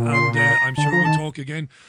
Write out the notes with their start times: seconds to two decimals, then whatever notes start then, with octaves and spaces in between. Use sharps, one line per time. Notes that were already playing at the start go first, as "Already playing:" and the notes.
Already playing: A#2
0.13 C6
0.36 A#5
0.77 D3 A5
0.92 F3 A#5
1.05 D#3 A5